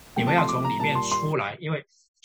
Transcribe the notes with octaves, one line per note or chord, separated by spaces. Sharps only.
C3 F3 A3 G5
A5
C6
D6
A#5
A#2 G3 A#3 A5
C6
C6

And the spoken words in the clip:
你们要从里面出来，因为